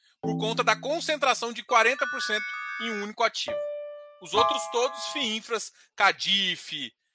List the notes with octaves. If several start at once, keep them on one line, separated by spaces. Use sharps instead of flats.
E3 C4 E4 A4 G5
D6
A6
F#6
G#6
C#7
D#6
G6
D#6
D5
E5 G#5 C6 D6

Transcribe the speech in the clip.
por conta da concentração de 40% em um único ativo. Os outros todos, FIINFRAS, CADIF,